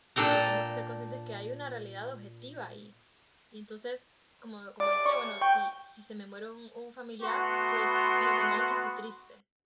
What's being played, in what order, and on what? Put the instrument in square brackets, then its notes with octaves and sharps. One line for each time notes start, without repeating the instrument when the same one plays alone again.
[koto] A#2 D4 A4 G5 A#5
[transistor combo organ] D5
C#6
G5
[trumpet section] A3 B3 F#4 B4 C6